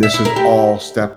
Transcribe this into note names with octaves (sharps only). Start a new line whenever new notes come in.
E5
E4
A#4
G4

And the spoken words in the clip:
this is all step